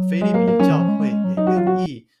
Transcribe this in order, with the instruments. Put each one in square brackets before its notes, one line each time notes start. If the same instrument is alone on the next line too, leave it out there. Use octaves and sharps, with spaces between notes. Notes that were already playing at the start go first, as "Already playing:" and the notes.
Already playing: [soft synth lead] F#3
[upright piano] G#3
A#3
A#3
[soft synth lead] F#3 [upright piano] C#4
[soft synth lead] D#3
F3
G#3
G#3
G#3
F#3
[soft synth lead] F#3 [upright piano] D#4
[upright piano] F#4
F4
F#4